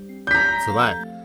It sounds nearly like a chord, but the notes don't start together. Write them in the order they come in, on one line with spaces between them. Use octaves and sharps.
G6 B6 A#5